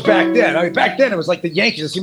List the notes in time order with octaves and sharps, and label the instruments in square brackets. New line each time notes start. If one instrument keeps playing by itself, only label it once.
[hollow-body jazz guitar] F#3 E4 C#5